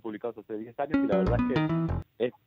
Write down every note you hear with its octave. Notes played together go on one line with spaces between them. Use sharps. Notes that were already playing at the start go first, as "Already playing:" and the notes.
C#4
F#3
A#1
B3
D#3
E3
F1